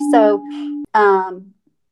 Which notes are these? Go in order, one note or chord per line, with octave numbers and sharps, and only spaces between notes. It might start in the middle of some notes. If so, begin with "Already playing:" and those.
Already playing: D4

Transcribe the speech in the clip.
So, um,